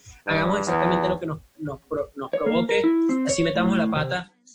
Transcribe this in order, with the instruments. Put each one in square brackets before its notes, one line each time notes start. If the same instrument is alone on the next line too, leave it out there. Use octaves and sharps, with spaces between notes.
[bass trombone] G2
E2
[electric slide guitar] C#5
A#3
A#4
E4
C4
C#5
A2
C3